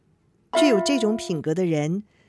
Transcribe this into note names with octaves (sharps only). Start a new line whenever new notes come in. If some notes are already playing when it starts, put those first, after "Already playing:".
F4 E5 B5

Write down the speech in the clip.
具有这种品格的人，